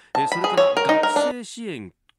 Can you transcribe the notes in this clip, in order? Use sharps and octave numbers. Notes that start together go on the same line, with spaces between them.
A5
B5
G#4
C#5
A#4
D#4
A#4
D4